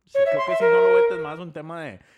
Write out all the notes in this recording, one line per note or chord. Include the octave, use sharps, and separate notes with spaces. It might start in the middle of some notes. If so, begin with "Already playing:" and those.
C#5
E5
C6
E5
A#4